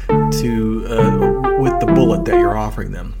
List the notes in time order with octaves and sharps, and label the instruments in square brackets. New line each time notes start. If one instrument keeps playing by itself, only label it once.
[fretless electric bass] D3 A3 D4 [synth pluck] A4
[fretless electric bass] C3 G3 D4 [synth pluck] A4
[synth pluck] G4
G4
F4
[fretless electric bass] E3 G3 C4 [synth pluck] E4
[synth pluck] F4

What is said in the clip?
to uh, with the bullet that you're offering them.